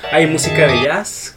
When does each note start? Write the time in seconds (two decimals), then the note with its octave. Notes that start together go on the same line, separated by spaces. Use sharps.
0.03 A#4 C#5 D5 E5 F#5 A5
0.25 C3
0.44 F#2 D#3 G#4 E5 A5
0.69 G#5 A5 D6 D#6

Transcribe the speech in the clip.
Hay música de jazz.